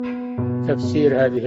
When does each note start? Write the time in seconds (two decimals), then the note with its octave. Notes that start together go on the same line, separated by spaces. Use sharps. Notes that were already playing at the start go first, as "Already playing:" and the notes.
Already playing: B3
0.38 B2
0.83 B2